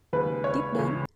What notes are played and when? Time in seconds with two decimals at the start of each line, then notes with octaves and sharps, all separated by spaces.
0.13 D#2 C#3 G#3 B4
0.44 C#5
0.75 C#2 C#3 E3